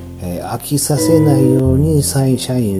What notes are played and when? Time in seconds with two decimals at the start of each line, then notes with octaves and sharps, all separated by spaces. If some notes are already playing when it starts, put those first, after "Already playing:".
0.96 A2 D#4 B4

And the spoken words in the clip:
えー、飽きさせないように社員